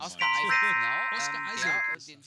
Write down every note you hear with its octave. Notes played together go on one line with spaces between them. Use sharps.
A#5 C6 B6 D7 F7
E6 G6 A6 A#6 C7 D#7
G#6 C7